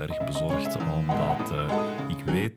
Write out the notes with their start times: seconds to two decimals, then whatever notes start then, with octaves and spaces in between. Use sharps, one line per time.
0.10 D#5
0.20 C#3 E5
0.35 D#5
0.50 C#4 C#5
0.53 G#3
0.65 E5
0.80 E2
1.09 B2 G#3 D#4 F#5
1.19 E5
1.30 F#5
1.39 A2 D#6
1.58 E6
1.69 G#3 D#4 F#4 A4
1.78 D#6
1.98 C#3
2.28 F#3 C#4